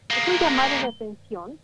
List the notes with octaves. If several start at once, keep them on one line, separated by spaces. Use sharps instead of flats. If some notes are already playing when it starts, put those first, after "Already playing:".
G#3 A#3